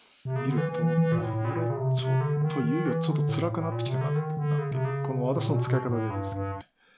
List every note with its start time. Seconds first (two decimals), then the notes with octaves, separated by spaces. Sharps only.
0.25 C3
0.36 C#3
0.47 D3
0.58 E3
0.69 E3
0.83 E3
0.98 E3
1.12 A#2
1.18 G#2
1.23 A2
1.33 A2
1.45 A#2
1.50 A2
1.55 A#2
1.70 C#3
1.77 C3
1.99 C3
2.21 D3
2.37 D3
2.42 D#3
2.63 D#3
2.85 E3
3.07 D3
3.29 A2
3.50 A2
3.72 A#2
3.86 C3
4.01 D3
4.15 D#3
4.37 D3
4.58 C#3
4.71 C3
4.85 C#3
5.37 A2
5.46 A#2
5.56 B2
5.67 B2
5.89 A2
6.10 G2
6.32 G2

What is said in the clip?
見ると、これちょっといよいよちょっと辛くなってきたかなっていう、この私の使い方でですけどね、